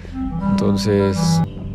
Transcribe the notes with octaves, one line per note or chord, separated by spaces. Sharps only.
C4
E3
G3
G3
E3